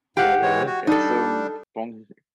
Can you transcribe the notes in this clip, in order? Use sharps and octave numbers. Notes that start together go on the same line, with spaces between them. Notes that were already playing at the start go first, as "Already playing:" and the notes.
G#2 G4 F5 F#5
E3 G#3 C#5
F#4
G3 D4 D#4 A4